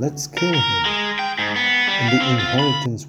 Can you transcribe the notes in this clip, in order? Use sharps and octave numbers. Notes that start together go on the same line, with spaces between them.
A#4
A#4
G#3
G5
G#2
B3
G3
F5
C4
F4
B5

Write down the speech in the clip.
let's kill him, and the inheritance